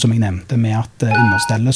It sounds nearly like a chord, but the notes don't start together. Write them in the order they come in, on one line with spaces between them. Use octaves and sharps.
G#5 F#6 A#5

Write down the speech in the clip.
som jeg nevnte, med at eh, understellet